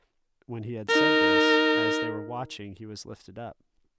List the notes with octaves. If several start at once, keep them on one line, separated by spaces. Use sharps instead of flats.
D#4 A#4